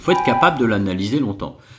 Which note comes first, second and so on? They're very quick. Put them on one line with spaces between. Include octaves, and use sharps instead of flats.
G#5 G5 B5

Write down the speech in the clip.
Faut être capable de l'analyser longtemps.